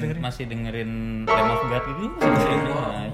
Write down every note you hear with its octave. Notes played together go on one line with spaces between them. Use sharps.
A4 A#4 E5 C#6
D3 D#3 G#3 A#3 C#4